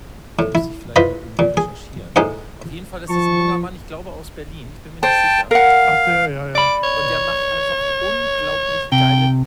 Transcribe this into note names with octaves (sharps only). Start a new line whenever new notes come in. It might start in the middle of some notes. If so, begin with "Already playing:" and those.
A2
E4
E4 F4 B4 C5 D#5
A#2
G#4
A2 D#4 G#4 C5 F#5
F3 A5 C#6
C5 G5 A5
A#4 F5 F#5
D5 B5 D6
C#5
C3 G5